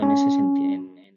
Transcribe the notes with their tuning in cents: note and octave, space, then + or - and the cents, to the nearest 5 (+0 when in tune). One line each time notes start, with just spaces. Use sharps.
C#4 +10